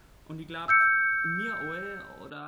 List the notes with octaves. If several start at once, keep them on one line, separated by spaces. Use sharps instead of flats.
E6 G6 C#7